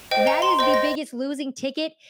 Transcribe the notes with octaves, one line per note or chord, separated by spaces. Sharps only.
C5 D#5 G5
A#5
C6
C5 D#5 G5
A#6